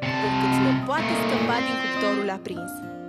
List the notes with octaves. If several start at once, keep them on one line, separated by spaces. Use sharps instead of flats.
C3 A5
A#2 A3
C4